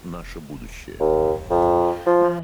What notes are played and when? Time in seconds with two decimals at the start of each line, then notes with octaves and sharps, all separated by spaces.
1.00 D#2
1.50 F2
2.06 F3